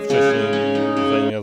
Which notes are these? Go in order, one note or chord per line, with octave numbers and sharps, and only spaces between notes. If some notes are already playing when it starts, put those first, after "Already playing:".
Already playing: G#3 C#4
C#3
C#3
C#4
D#4
C#3